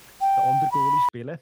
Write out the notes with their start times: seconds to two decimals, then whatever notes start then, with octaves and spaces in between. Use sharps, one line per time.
0.21 G5
0.72 B5